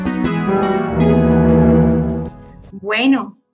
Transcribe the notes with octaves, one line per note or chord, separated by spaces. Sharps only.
G3
D#2 E3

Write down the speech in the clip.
Bueno,